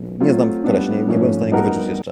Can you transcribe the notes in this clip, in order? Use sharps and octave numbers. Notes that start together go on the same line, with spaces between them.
F#3 A3 C4 F4
G3 B3 D4
G#2 F3 A3 C#4
G3 B3 D#4 F#4 A#4